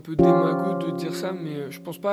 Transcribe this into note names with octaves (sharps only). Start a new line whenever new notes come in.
F3 C#4 F4 G4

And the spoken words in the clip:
peu démago de dire ça, mais euh, je pense pas